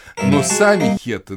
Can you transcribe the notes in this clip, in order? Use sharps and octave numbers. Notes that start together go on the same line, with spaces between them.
G2 E4 A#4
C3 F3 E4
G#3 F#4 A5
C2 A#3 D#5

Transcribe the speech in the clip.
но сами хеты